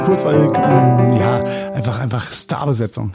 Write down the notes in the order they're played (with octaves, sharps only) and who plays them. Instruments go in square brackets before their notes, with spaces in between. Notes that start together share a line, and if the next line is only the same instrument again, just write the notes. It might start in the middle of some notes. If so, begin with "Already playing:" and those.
Already playing: [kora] C3 E3 C4
G3
A2
E3 B3
C4
B2 B3
G3
G3
G3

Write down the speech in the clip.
kurzweilig und ja, einfach, einfach Starbesetzung.